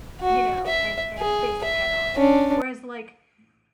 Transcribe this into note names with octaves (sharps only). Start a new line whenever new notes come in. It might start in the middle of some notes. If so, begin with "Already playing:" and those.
F#4
E5
G#4
E5
C#4 D4